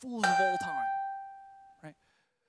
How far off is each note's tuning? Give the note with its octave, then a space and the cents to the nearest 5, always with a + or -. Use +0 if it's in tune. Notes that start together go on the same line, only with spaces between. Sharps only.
G5 +0